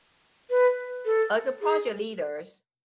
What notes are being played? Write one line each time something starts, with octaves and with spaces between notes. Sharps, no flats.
B4
A4
G#4